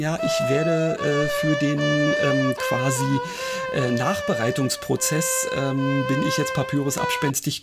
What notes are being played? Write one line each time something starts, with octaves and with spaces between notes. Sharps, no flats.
E5
D5
D5
C5
B4
C5
D5
C5
C5
B4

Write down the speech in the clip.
ja, ich werde äh, für den ähm, quasi äh, Nachbereitungsprozess ähm, bin ich jetzt Papyrus abspenstig